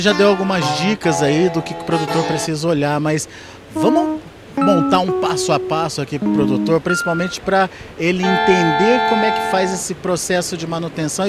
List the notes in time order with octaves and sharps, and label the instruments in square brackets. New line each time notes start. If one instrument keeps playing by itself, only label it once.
[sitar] D4 F4
D3 C5
E2
A#3 G#4
G2 E3 A4
[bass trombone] D#4
[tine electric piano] C#4 E6
F#4
G#3 D#4
F6
[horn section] A3 F5 G5 A5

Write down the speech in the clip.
já deu algumas dicas aí do que, o produtor precisa olhar, mas vamos montar um passo a passo aqui para o produtor, principalmente para ele entender como é que faz esse processo de manutenção